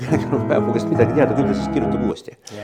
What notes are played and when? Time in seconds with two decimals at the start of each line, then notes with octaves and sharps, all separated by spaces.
0.08 E1
0.30 A2
0.51 G#3
0.73 E3
0.95 A#1
1.16 C3
1.38 C#2
1.59 E3
1.81 C#2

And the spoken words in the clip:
kellelgi on vaja mu käest midagi teada, küll ta siis kirjutab uuesti.